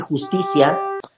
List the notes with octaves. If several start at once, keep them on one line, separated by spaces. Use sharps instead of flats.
G4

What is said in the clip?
justicia